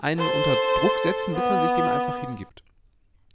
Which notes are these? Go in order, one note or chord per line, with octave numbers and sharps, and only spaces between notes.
A4 C5
B3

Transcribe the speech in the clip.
einen unter Druck setzen, bis man sich dem einfach hingibt.